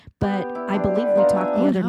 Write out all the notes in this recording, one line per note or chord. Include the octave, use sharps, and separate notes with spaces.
B3 G4
E4
D4 G4 C5 D5
D3 G4 B4
B3 D#4 F4 A#5
D4 E5 G#5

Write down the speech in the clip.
But I believe we talked the Oh, other no.